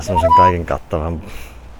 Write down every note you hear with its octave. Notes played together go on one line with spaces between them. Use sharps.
D#5
A#5
E5
B5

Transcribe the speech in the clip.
semmoisen kaiken kattavan